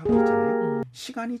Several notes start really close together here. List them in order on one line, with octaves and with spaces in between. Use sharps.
G#4 A#3 A#4 G4